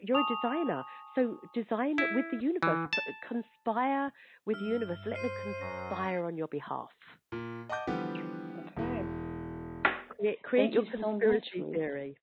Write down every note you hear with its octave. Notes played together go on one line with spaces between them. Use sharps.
G#5 A5 C#6 D#6 F7
E4
E3
A5
G2 E5 F6
C5 F6 C7 D#7
F#2 F#3 A#6
A#2
D#5 F#5 A5 D6 G6
D3 E3 F3 G3 B3 G4
E1 E3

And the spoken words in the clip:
You're a designer, so design with the universe. C- conspire with the universe. Let them conspire on your behalf. Okay. Create, create your conspiracy so theory.